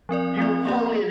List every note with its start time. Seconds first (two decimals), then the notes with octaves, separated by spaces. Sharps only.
0.09 F3 C4 A#4 D5
0.37 F3 C4 F4 D5
0.65 A#3 G4 D5